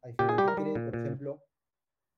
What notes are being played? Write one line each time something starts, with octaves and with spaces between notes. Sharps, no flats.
A#2 G4
G#4
G3 G4
A#4
G3
A#2
A#2